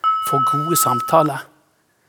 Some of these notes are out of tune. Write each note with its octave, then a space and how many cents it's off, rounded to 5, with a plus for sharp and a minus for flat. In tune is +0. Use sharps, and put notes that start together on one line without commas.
E6 -25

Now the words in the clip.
for gode samtaler